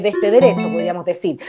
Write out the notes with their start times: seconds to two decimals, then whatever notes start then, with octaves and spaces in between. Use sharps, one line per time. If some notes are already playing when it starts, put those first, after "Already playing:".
0.13 F4 F#4
0.40 F3 F#5 B5
0.57 A3 A4 F#5 C#7 E7
0.79 D5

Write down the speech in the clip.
este derecho, podríamos decir.